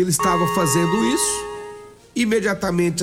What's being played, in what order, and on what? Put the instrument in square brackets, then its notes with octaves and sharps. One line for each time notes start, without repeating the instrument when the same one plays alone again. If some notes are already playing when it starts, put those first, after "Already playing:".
[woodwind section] G#4 [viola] A#5 [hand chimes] C#6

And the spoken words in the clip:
ele estava fazendo isso, imediatamente